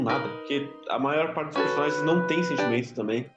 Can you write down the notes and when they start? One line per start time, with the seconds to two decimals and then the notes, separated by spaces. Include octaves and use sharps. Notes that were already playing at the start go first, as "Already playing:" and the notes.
0.09 D#4 A#4 B4
1.56 C#4 F#4 A4 B4
2.58 D4 G4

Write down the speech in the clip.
nada. Porque a maior parte dos personagens não tem sentimento também.